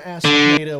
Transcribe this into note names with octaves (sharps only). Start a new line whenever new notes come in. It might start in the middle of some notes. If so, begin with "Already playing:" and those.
D3